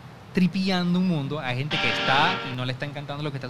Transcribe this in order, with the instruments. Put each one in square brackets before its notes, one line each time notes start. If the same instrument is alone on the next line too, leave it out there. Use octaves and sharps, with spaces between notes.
[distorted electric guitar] G3 A#3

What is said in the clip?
tripillando un mundo, hay gente que está y no le está encantando lo que está